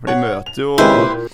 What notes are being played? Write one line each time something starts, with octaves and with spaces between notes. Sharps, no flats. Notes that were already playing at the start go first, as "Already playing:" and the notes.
C#5 F#5
F7
D#3 G#3 C4 E4 G4 B4 C5
A#2